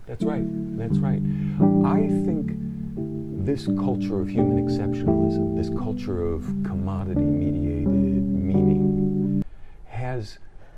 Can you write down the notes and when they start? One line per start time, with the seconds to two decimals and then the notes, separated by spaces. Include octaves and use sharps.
0.20 D3 F#3 A3 E4
0.89 E2 D3 G3
1.58 A2 E3 G3 D4 G4
2.28 E2 D3 F#3 A3
2.97 F#2 D3 A3 E4 G4
3.67 A2 G3 D4
4.37 E2 B2 A3 D4 G4
5.06 G2 E3 A3 E4 G4
5.76 C#2 B2 G3 B3
6.45 F#2 C#3 G3
7.14 E2 D3 A3 D4
7.84 B2 G3 C#4
8.53 D3 G3 D4 F#4
9.24 C#3 G3 D4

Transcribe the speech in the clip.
that's right. That's right. I think this culture of human exceptionalism, this culture of commodity mediated meaning, has